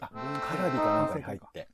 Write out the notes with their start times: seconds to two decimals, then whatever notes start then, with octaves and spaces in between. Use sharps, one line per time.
0.14 A3 C4 E6
0.77 D#4